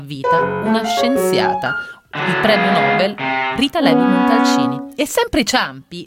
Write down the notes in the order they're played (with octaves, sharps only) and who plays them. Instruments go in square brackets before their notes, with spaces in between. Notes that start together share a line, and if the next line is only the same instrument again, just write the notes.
[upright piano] B4
F#1
A3
F5
C#5
F#3
G#5
F6
[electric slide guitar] D3 F#3
G#3 B3 F4
C3
[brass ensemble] B3 C#4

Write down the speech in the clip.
vita una scienziata, il premio Nobel Rita Levi Montalcini. E sempre Ciampi,